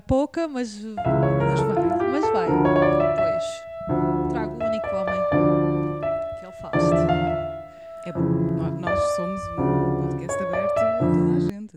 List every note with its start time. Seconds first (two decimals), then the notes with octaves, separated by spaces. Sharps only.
0.97 F5
1.05 C#2 C#3 E3 E5
1.23 C#5
1.40 A#4
1.58 A4
1.77 F4
1.83 E4
1.91 F4
2.00 G4
2.23 A4
2.46 D2 D3 F3 A#4
2.65 C#5
2.76 C#5
2.82 D5
3.00 E5
3.18 E5
3.89 D2 D3 F3
4.60 E5
4.84 D5
5.07 D5
5.31 D2 D3 F3 D5
6.03 E5
6.73 E2 D3 F3 D5
6.92 E5
7.09 F5
7.27 E5
8.15 F2 C#3 E3
8.87 D5
9.58 D2 C#3 F3
10.29 C#5
10.53 D5
10.76 E5
11.00 F2 D3 F3